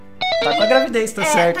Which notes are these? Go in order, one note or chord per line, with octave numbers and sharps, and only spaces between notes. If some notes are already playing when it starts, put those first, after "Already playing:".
F#5
E5
A#4
F5
E5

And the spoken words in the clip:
tá com e, a gravidez, tá é, certo.